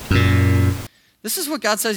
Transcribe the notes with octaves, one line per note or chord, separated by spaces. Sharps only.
F#2 A#2